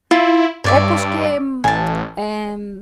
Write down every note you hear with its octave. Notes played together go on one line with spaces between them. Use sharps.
E4 F4
G2 C#5 D5 E5
A1 G#5 A5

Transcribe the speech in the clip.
Όπως και, ε,